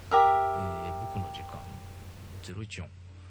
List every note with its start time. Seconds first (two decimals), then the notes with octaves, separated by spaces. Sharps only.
0.11 G4 A#4 E5